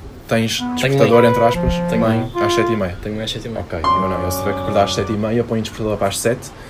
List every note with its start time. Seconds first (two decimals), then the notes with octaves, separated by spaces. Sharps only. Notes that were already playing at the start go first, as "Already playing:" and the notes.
0.60 B3
0.91 C#3
1.13 B4
1.55 F3
2.05 A2
2.35 F4
3.84 F#2 C#4 D5 C6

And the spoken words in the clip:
tens despertador, entre aspas, Tenho mãe, às 7h30. Tenho mais sete e meia. Ok, eu não. Eu se tiver que acordar às 7h30, ponho despertador para as 7